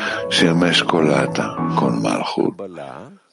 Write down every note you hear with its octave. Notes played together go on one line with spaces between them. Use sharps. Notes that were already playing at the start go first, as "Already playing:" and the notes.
Already playing: E5
C#5
B4
C#5
F#2 E3 B3 A4
F#2 E3 B3 B4
C#5
A5
D6
F#2 E3 B3 C#6